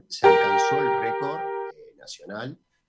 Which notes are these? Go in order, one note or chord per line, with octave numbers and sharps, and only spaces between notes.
G4 A#4